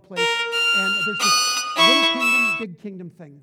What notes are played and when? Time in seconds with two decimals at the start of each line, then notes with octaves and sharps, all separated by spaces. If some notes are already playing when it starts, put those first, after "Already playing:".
0.16 A#4
0.52 F6
1.20 D#6 F#6
1.76 E4 C#6
2.20 E6